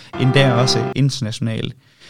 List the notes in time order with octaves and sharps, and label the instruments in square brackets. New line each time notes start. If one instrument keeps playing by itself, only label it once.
[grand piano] C2 [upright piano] F4
[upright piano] G4
[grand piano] C3 G3 [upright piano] F4
[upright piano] G4
[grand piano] C2 [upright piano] F4
[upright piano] G4